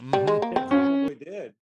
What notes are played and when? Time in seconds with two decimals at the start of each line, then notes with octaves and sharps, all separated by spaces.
0.13 G3
0.27 G#3
0.42 A#3
0.56 C4
0.71 C#4